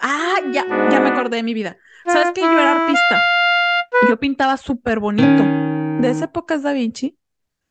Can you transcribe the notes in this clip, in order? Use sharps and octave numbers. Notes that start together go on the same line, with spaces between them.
F#4
G#2 B3 D4
F4
E4
F5
F5
B4
D#3 C#4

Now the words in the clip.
Ah, ya, ya me acordé de mi vida. ¿Sabes que yo era artista? Yo pintaba súper bonito. De esa época es Da Vinci.